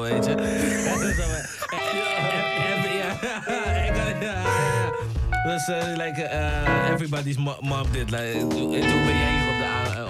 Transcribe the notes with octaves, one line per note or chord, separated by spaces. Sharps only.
G#3 C4 A4 A#4 C#5 E5
G4 E5 D6
A3 G#4 F5
C#3 F#3 D#4 C#5 D#5 G#6
A#4 B4 B5
F#5
C2 E3 B4 C#5 F5 B6
D#2
C#2 G#2 B3 A4